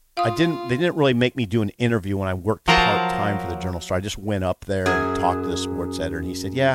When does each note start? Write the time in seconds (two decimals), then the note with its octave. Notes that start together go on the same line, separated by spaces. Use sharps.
0.17 F4 F5 D#6
2.68 F3 F#3 A#4 C5 A5 A#5
4.86 F#2 G#4 G#5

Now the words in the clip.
I didn't. They didn't really make me do an interview when I worked part time for the Journal Star. I just went up there and talked to the sports editor, and he said, "Yeah,